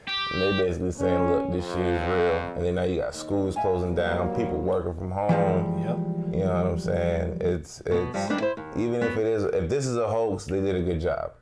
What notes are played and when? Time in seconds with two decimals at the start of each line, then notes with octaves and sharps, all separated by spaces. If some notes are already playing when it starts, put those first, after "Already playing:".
0.07 G4
0.99 C#4
1.59 F2
3.14 D#2
3.56 E5 F5 G#5
3.86 F#3 G3 A#3
4.32 G2
5.29 E3 F3 G3 G#3
7.91 B2 B3
8.14 G2 F3 G3
8.29 D#2 G3 B3 D4 D#4
8.40 E4 C5
8.57 D#2
9.01 F#3 B3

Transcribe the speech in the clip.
And they basically saying, look, this shit is real. And then now you got schools closing down, people working from home. Yep. You know what I'm saying? It's it's even if it is if this is a hoax, they did a good job.